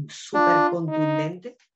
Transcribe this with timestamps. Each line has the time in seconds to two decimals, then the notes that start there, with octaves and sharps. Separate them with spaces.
0.34 D4 F4
0.89 D#4